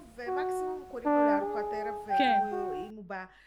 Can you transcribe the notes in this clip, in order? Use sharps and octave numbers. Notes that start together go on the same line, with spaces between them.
F#4
D4
G#4
G5
F#4